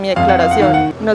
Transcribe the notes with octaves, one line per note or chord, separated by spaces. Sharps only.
F2 F5
F#5
F5
F#5
D#3 F5
F#5